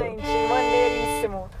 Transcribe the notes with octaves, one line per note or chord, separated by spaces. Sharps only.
D4 A4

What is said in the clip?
gente. Maneiríssimo.